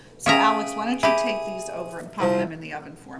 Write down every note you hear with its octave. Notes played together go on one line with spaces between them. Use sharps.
C#4 G#4 E5 F5 G5 A#5 D#6 B6
E4 G4 G#4 E5
C2 F3 C5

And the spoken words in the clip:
So Alex, why don't you take these over and pop them in the oven for